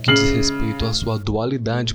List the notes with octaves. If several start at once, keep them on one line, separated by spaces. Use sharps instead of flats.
C#3 F6 C7 F#7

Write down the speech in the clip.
que diz respeito à sua dualidade